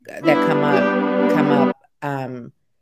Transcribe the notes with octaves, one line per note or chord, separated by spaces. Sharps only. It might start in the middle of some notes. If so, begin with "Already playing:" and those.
G3 B3 D4 E4
G4
D4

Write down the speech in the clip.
that come up come up um,